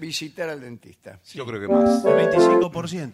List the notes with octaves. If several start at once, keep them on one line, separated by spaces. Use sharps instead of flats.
G3 A#3 C4
G3 A3 B4 C#5
F3 A3 C4 F4